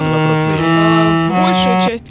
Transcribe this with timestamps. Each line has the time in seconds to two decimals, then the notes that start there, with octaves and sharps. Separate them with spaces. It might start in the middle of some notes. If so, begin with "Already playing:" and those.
Already playing: D#3
0.60 E3
1.33 F#3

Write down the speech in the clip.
это вопрос времени? а, большая часть